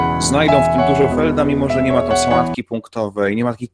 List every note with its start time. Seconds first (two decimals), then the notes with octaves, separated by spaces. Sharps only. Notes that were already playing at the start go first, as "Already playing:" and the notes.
Already playing: E1 E2 C#3 E3 F#5 B5
0.48 E5 G#5
0.78 C#5 F#5
1.09 E1 E2 B2 G#3 B3
1.70 E5
1.90 C#5
2.11 C#5 F#5
2.30 E3 B3 C#5 F#5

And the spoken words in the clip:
znajdą w tym dużo Felda, mimo że nie ma tam sałatki punktowej, nie ma takich